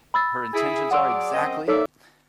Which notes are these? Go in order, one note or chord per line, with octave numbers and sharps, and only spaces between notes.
B5 E6 A6
E4 G#4
F#3 G#4 D5 F#5 C6 E6
F#2 C4 D#5
A#3 D#4 A4 C#5 D5 E5